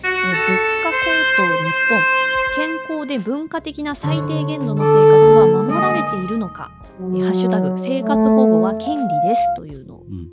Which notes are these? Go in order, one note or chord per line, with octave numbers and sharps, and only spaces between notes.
F#4
A4
C5
C5
D3 C#5
A4 D6 D#6
A#3
G#3 D#5
F#3
A3
F5